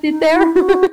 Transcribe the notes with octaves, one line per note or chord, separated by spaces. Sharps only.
D#4
E4
F#4